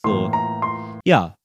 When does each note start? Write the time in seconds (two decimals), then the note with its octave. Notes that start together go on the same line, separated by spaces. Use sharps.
0.04 A2 E3 A#3 C6
0.33 A#5
0.62 C6